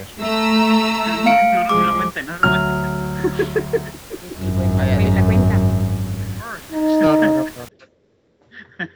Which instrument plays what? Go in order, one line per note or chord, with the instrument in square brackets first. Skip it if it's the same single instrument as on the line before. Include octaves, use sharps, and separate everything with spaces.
[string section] A3 A#5 E6
[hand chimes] F5 C#7 D7
[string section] C2 F3 G#3 [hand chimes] D6
[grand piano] D2 F#3 F6
[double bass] G#1 F#2
[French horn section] D#4